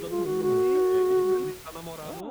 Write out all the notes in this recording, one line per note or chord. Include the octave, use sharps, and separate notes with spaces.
F4
F#4
F#4